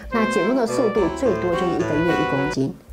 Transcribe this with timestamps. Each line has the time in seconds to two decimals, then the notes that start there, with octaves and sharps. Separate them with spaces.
0.12 B2 C5
0.40 F#3 C4 E4
0.68 B2 D5
0.97 F#3 C4 E4
1.24 A2 C5
1.52 G3 C4 F#4
1.80 A2 B4
2.08 G3 C4 F#4
2.36 F#3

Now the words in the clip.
那减重的速度最多就是一个月一公斤。